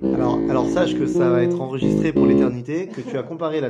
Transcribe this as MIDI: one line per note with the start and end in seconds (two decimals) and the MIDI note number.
0.02 0.15 36
0.16 0.75 33
0.77 1.14 35
1.14 1.61 53
1.81 2.02 32
2.16 2.45 37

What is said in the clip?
Alors, alors sache que ça va être enregistré pour l'éternité, que tu as comparé la